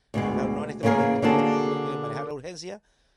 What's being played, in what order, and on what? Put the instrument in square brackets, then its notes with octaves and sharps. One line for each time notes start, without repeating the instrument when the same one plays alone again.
[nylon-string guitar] D2 B2 G#3
C#3 E3 A#3 C4 G#4 A#4
D3 A#3 F#4 G#4 A5